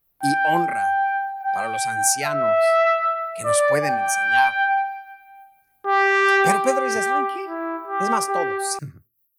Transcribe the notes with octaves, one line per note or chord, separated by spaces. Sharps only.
G5
G5
G5
E5
D5
G5
G4
G4
E4
G4
G4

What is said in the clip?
y honra para los ancianos que nos pueden enseñar. Pero Pedro dice, ¿saben qué? Es más, todos.